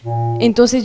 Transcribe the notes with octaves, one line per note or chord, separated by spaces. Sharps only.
A#2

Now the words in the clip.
Entonces